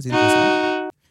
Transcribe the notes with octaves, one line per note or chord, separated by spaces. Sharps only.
D#4 F#4